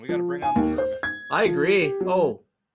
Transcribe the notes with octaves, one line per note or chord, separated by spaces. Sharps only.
F3
G#5
D#2
C5
G#6
F3
G4
F#3